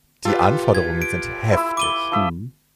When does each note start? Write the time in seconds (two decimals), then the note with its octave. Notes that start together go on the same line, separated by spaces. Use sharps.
0.25 F4 G4 A4 B4
0.75 G#6
1.02 D7
1.52 E4 B5 E6
1.77 D6 D#7 G7
2.12 F3 E5 D#6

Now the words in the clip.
die Anforderungen sind heftig. Mhm.